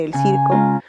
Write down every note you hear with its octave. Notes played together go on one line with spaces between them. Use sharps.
C#3 G#5
G#5
G#3 C#4 F4 A#5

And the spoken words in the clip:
del circo,